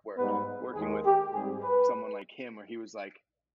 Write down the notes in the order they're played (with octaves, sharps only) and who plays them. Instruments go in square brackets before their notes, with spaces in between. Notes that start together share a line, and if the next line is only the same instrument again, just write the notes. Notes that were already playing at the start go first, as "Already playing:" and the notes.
[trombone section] G#2 G3 B3 B4
D#2 D#3 G#3 G#4
G4
G#2 G3 C4 G#4
B4